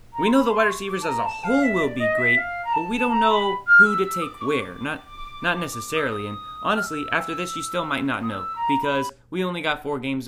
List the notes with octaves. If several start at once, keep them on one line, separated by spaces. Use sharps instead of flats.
A#5
C6
B5
C6
C#6
D6
A5
A#5
A5
F5
E5
D5
D#5
E5
F5
A#5
A5
A#5
B5
F6
E6
E6
D6
C#6
D6
E6
D#6
F6
E6
D#6
E6
A#5
B5